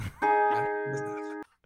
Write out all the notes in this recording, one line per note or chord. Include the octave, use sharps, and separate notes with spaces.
D#4 G#4